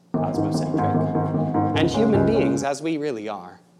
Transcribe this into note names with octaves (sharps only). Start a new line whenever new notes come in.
G#1
G#2 D#3
G#1
G#2 D#3
G#1
G#2 D#3
G#1
G#2 D#3
C#2
C#3 G#3 C#4
C#2
C#3 G#3 C#4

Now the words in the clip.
cosmocentric, and human beings as we really are,